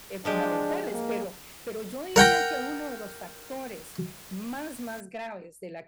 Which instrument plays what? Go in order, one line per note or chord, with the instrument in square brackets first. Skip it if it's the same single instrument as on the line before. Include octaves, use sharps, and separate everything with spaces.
[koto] F3 G#3 G4 [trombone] D4
[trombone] A#3
[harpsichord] A#4 F#5 G5 A#5